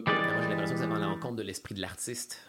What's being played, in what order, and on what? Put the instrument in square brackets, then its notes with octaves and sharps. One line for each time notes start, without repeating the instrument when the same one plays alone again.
[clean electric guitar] E3 G3 G#3 D5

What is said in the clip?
De, Ah, Moi, j'ai l'impression que ça va à l'encontre de l'esprit de l'artiste.